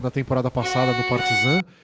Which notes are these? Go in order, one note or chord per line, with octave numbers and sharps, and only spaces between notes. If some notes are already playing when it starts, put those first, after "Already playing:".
F#4
F#5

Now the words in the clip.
na temporada passada no Partizan.